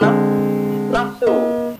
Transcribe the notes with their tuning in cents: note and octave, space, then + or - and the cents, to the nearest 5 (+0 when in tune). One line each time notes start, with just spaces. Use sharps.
D3 +0 G#3 -15 C4 +5
A#3 +45 D#5 +25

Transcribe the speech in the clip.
naf nafsu.